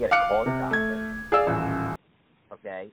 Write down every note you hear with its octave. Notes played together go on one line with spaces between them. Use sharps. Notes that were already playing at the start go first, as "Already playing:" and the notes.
F5 D6 F6 F#6 C#7
C3
A3 G#6
G#4 D5 F5 E6
D#1 A1